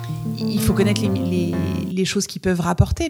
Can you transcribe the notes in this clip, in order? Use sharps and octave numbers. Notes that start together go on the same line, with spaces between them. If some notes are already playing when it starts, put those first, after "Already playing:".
Already playing: A#2
D#3
A3
A3
B2 A3
A#2 A3
A2
C4
G2 C4
C4
G#3
F#2 E3
E3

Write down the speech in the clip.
il faut connaître les, les, les choses qui peuvent rapporter.